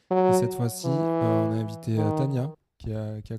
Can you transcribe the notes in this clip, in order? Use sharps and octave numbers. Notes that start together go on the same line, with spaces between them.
F#3
E3
D#3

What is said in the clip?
et cette fois-ci, euh, on a invité euh, Tania qui est, à, qui est à